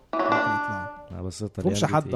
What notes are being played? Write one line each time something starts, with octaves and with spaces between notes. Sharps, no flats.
E3
F#3
E3
D4